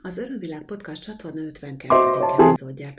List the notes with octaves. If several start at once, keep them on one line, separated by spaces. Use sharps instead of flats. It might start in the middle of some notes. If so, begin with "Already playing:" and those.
F#4 C5 D#5 E5 C6 D6
C#5 A5
C3 E3 C4 G#4 A5 C6